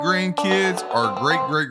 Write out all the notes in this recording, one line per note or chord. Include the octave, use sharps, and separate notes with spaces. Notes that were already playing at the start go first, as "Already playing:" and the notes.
Already playing: D4
D4
B3
A3
F#3
B3
C4
C4
C4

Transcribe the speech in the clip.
grandkids, our great great